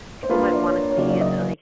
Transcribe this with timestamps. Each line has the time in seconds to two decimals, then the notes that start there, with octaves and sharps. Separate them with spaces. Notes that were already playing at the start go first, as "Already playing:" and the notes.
0.23 C5
0.30 A#3 D4 F4 A#4 B4
0.54 D5
0.65 C#5
0.90 C#5
0.98 C#3 F#3 A#3 D#4 D5
1.10 D5
1.21 D#5